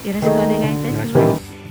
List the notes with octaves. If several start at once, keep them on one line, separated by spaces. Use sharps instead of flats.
D#3 A3 A#3 D#4 G#4
D3
D#3 E3 G3 A#3 C#4 G4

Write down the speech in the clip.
よろしくお願いいたします。